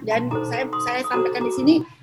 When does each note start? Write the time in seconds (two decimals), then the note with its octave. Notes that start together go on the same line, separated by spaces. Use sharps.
0.11 A5 C6
0.31 D#4 A4 C5 A#5 D6
0.73 C6 D#6
1.04 D#6
1.14 F#4 A4 C5 A#5 D6
1.41 A#5 D6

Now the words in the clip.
Dan saya saya sampaikan di sini